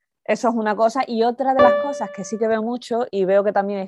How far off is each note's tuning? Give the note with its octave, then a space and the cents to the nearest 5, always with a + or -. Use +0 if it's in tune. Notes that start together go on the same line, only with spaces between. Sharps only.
D5 -20